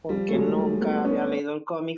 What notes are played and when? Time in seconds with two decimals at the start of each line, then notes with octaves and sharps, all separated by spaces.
0.09 F3 G3
0.28 A3
0.33 F#3 G#3
0.57 G3 A3
0.81 A3 B3
1.05 B3 C#4